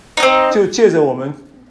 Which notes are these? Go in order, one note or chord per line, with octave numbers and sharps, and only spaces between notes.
C4 D#4 D#5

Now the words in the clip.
就借着我们